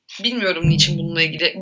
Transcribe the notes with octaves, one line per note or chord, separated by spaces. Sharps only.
D3 D#3 G3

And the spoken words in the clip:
bilmiyorum niçin bununla ilgili.